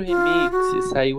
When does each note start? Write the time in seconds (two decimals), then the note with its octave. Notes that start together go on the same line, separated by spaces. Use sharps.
0.08 F4
0.52 F#4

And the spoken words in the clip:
remix, saiu